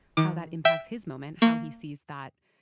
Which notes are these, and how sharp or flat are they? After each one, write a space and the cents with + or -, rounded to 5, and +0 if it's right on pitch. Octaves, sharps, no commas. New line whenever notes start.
D#3 +40 D6 +25
E5 +0 G5 +0
A#3 -25 C#6 +0